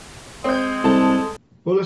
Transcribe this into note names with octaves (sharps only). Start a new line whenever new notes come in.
G#3 C4 G6
C2 A4 A5